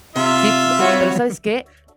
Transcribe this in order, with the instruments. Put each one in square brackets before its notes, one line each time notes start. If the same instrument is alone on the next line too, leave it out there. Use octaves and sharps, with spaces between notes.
[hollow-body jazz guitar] C3 [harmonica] F4 E5
[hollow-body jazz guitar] G3 C4 [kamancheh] F#4 C#5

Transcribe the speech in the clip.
Sí, pero ¿sabes qué?